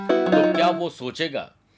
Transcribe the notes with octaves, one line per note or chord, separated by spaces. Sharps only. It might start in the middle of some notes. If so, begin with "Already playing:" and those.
Already playing: G3
B3 E4 F#4
F#3
D#4 F4
F#3
E4
F#3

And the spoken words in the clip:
तो क्या वो सोचेगा